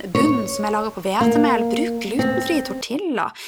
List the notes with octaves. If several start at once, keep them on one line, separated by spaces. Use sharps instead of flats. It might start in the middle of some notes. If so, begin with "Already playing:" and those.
C#5
A#3
C4